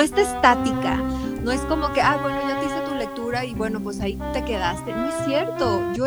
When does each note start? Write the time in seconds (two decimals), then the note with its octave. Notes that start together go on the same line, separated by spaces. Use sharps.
0.13 B3
0.47 C4
1.49 C#4
4.20 D4
4.54 D#4
4.88 E4
5.56 F4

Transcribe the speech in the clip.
está estática, no es como que, ah, bueno, ya te hice tu lectura y bueno, pues ahí te quedaste. No es cierto, yo